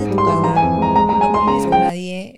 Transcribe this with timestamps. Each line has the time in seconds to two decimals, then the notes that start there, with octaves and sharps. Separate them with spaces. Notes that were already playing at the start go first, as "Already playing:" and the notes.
Already playing: G#2
0.10 G3
0.18 C6
0.26 E3
0.44 E3 A#5
0.56 G#5
0.62 F2
0.78 G#3 A#5
0.96 G#3 A#5
1.09 A#5
1.13 G#3
1.21 G#5
1.30 G#3 C6
1.47 C#3 A#5
1.65 F3
1.72 G5